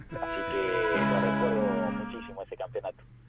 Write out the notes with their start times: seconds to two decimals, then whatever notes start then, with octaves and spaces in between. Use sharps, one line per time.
0.14 E4 B4
0.94 C#3 G#3 C#4
1.59 A#3